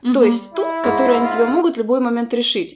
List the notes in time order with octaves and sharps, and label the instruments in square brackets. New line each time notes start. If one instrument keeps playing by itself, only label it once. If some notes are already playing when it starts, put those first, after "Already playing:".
[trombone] G3
E4
[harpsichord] G#2
[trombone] F4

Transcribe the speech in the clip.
Мгм. То есть ту, которую они тебе могут любой момент решить.